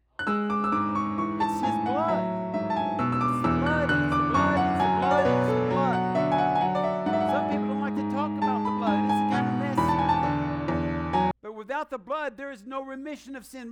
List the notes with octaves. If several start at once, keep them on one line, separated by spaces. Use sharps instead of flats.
F#6
G#3 E6
D6
E6
G#2 D6
C#6
E3 C#6
A5
A2 G#5
F#5
F#3 E5
G#2 E5
A5
G#5
B2 E6
E6
D6
E2 E6
F#6
D3 F#6
D6
F#2 C#6
F#5
F#3 G#5
F#5
D5
C#5
B2 B4
A4
F#3
F#5
D3 E5
G#5
F#5
G#5
F#3 F#5
D5
E5
G#2 F#5
E5
F#5
G#5
G#3
G#2
G#3 A5
B5
G#2 G#5
G#5
B2 F#5
E2 B5
A5
G#5
A5
D3
E2
F#3 G#5